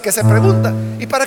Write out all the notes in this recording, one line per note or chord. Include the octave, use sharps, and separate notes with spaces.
A2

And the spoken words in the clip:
que se pregunta, ¿y para